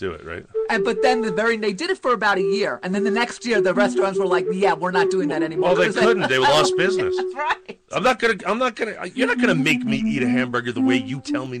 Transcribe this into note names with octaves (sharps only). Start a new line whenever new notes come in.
A4
G4
A4
G4
G4
F#4
B3
F#4
G4
F#4
A4
G4
G4
F#4
D4
E4
F#4
G4
A4
F#4
F#4
C4
B3
C4
B3
A3
A3
B3
C4
D4